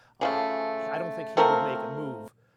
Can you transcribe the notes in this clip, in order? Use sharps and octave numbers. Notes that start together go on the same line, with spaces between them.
C#3 F3 A3
A3 C4 F4 A#4